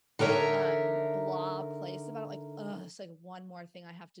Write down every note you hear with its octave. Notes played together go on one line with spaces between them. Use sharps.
D3 D#4 A#4 C#5 E5